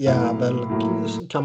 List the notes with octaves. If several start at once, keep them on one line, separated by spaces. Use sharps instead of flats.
A2 F#3 A#3 F5
A2 F#3 A#3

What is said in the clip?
jävel kan